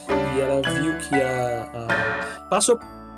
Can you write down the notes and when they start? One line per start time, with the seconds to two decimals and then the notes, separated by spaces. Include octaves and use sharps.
0.09 C#3 G3 D4
0.64 E3 G#6 F#7
1.13 F#5 B6
1.89 F1 B1 G6 A6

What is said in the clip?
e ela viu que a, a- passou